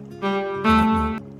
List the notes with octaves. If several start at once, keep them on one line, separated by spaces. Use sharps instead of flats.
G3
A3